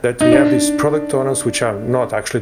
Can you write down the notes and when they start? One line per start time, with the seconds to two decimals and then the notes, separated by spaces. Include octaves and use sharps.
0.21 D#4
0.32 D4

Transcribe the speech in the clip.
that we have these product owners which are not actually